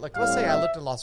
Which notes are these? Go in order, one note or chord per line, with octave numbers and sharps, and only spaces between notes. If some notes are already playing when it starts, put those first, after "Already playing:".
A2 G3 C4 F5
E5